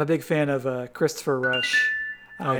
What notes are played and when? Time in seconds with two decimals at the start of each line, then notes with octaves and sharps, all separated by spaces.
1.43 F#6
1.53 F7
1.63 B6
1.73 A6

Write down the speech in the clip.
a big fan of uh, Christopher Rush. Oh, I